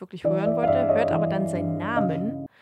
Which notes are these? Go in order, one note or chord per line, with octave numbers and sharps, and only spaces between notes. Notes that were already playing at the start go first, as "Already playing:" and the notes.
E3 D5
D5 E5
F5
G2 D5 E5
C#5 D#5
E3
G2
C#3 D#5 F5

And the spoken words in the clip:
wirklich hören wollte, hört aber dann seinen Namen